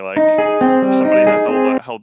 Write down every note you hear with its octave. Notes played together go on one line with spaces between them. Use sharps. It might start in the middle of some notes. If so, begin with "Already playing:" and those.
D#4
G#4
C4
G3
D#4
G#4
C4